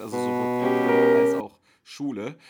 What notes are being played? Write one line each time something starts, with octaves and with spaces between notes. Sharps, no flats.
B2
G#3 C#4 G4
A#4